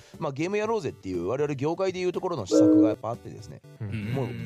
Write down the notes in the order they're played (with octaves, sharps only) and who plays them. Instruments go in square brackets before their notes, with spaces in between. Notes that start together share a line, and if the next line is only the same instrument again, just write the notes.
[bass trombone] D#4 [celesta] A4 B4 C#5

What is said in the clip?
まあゲームやろうぜっていう我々業界でいうところの施策がやっぱあってですね、もう